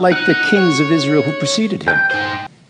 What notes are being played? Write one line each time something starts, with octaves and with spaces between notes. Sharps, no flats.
D#4 F#5
C#5
G5 G6
D#4 C5